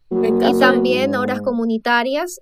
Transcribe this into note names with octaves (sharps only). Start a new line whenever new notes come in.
F#3 A#3
G#2